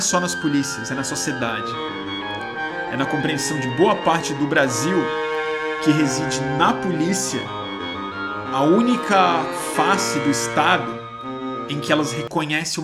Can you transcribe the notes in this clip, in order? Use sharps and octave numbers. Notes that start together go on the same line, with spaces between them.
F2 G6
F6
G6
F6
G6
G#6
G#6
G6
A#2 D#6
A#2
D#3 C#6
G2
G2 C#6
G#2 G#5
A#2 G5
D#3 G5
F3 G5
F3
D#3 G5
C3 G#5
C#3 A#5
C3
D#3
F3
D#3
C#3
C#3
F3
D#3 D#6
G#5
G5
G5
G5
F5
C3 G5
D#6
G#2 C#6
G#2 D#6
G2 C#6
F2 C#6
G2 D#6
G2 F6
G#2 D#6
C3 D#6
D#3
F3
D#3
C#3
C3
F3
D#3
C#3
A#2 F6
F6
G#6
G6
D#6
C3
C3
A#2
A#2
C6
C#6